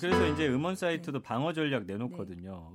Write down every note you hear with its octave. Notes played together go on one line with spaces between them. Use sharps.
F2 B3 A4 B5 G#6